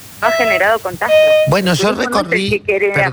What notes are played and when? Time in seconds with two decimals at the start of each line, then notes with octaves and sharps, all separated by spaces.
0.24 E5
1.09 D#5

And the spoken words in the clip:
no ha generado contagios. Bueno, yo recorrí...